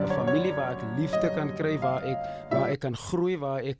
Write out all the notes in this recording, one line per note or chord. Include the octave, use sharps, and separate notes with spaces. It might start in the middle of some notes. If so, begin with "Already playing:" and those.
Already playing: F#2 D3 G3 D5
C#5
C#5
D#5
F5
A#2 G3 E5